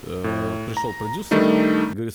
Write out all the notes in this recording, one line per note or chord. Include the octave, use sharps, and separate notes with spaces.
A2
A#5
D#3 G3 A3 D4 D#4